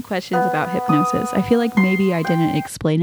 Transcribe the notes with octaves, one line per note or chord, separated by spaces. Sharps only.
B3
D#6
C6
G5